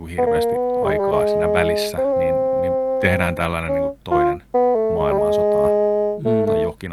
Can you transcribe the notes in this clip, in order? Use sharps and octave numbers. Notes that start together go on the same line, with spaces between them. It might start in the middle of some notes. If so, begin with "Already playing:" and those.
B3
A#3
B3
G3
G#3
G3
G#3
C4
C#4
C4
C#4
F4
B3
A3
G#3
G3
G#3
A3
A3